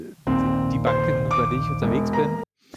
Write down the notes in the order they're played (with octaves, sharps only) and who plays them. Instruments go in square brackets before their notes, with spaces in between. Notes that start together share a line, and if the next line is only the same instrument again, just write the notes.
[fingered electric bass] A#1 D#2 A#2 [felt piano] C4
[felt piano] C5
D6
E1
A#3 A#5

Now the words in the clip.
die, die Banken, bei denen ich unterwegs bin.